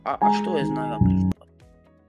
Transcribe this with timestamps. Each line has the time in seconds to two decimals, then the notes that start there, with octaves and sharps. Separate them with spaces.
0.22 G#3 G#5 A#5
0.61 D#3
1.01 F#2